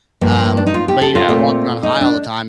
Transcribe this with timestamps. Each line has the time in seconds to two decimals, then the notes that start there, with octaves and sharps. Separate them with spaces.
0.21 G2 F3 A#3
0.57 D4
0.67 D#4
0.74 F4
0.88 G4
1.01 A4
1.15 F4
1.29 A#2 A3 C4
1.83 D#4
2.01 D4